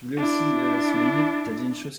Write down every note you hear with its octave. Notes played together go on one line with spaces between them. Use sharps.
D4 E4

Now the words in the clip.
voulais aussi euh, souligner que tu as dit une chose